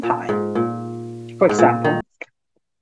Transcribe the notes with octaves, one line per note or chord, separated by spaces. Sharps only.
A#2
G#2
A#2
G#2
A#2
D#3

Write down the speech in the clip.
pie, for example.